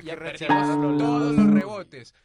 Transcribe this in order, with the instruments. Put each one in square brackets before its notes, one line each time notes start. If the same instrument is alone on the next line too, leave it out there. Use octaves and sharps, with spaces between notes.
[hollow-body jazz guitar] D3 G#5 A#5
[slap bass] G#3